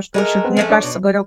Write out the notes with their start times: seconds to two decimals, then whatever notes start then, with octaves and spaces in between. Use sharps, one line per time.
0.14 G#3 A3 A#4
0.44 B3 C4 B4
0.57 F3 G#3 A3
0.70 D4 C#5 D6
0.83 B2